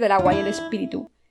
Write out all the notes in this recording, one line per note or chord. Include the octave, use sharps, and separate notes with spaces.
F4
D4
E4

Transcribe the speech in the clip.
del agua y el Espíritu